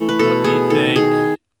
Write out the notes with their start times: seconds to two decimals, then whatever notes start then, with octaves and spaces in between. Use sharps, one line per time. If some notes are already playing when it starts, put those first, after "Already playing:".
Already playing: E3 A3
0.09 B4
0.19 B2 A4
0.44 B3 G#4
0.70 D#3 A4
0.96 D#3 G#4